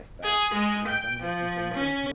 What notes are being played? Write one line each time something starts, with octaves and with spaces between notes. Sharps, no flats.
G#4
G#3
G5
F3
C#4